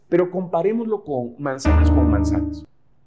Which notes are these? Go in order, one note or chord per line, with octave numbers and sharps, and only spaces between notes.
D#2 G#2 D4 D#4